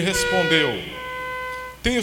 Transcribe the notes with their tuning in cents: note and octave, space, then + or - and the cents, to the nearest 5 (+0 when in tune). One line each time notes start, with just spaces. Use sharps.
B4 -35
B4 +45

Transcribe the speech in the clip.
respondeu: Tenho